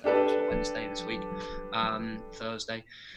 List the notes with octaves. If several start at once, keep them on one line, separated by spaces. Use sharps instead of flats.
D4 G4 A4 B4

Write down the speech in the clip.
I think it was what Wednesday this week, um, Thursday,